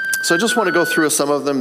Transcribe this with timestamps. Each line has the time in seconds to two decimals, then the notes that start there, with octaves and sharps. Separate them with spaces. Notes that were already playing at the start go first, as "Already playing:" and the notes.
Already playing: G6
0.48 F#6
0.57 E6
0.65 F#6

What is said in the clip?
so I just want to go through some of them.